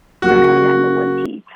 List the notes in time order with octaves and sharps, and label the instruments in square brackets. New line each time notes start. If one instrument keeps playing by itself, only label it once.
[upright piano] C#3 F#3 A#3 [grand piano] F#4